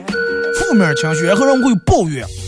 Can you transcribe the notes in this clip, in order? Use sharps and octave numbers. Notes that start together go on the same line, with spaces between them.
A#4 F#6